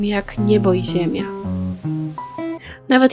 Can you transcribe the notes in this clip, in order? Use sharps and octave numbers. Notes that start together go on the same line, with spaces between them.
A#2
E3
G3
F#2
D#3
B5
E4